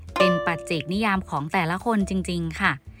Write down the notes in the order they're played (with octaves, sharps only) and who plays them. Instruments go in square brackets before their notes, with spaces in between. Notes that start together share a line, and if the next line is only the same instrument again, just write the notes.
[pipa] F4 D5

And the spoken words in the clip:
เป็นปัจเจกนิยามของแต่ละคนจริง ๆ ค่ะ